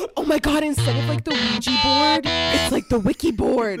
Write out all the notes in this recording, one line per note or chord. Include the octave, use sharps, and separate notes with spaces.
A#2
A#3 B4
C#5 A5
B3 E4